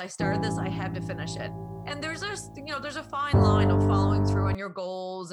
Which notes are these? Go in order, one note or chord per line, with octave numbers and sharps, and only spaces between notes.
A1 G2 E3
G1 G2 D3